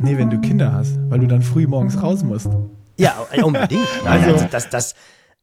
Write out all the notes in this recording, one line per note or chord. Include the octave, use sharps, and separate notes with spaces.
C#4
A3
C#3
B2
G3
G#2
C5
F2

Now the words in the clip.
Nee, wenn du Kinder hast, weil du dann früh morgens raus musst. Ja, unbedingt. Nein, Also- also, das, das,